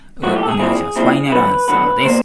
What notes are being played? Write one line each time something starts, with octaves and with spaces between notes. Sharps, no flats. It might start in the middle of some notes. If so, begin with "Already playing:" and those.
B1 A2 F3 A3 F#4
G4
A4
G#4
A#2 G3 C4 E4 G#4
A#2 G3 C4 E4
D2 D3 F#3 B3 B4
D2 D3 F#3 B3 B4
B2 G3 A#3 C5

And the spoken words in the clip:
お願いします。ファイナルアンサーです。